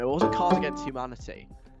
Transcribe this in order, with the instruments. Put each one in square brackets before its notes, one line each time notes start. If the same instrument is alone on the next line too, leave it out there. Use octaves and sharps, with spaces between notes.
[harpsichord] A2 [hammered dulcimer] D4
[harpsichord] F#3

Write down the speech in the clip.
It wasn't Cards Against Humanity.